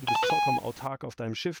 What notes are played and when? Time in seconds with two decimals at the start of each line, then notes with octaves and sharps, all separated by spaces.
0.08 G#5
0.16 A5
0.23 B4
0.30 G#5